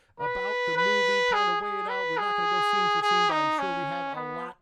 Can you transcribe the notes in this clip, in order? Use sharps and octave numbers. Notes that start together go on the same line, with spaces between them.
B4
B4
G#4
G#4
B4
G#4
G#4
D#4
C#4
B3